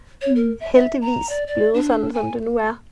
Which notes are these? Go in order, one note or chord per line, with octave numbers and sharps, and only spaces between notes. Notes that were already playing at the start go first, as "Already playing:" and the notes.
C#5
A#4
E5
E5
A#5
D5
D5
D4
G#5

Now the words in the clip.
mm. heldigvis blevet sådan, som det nu er.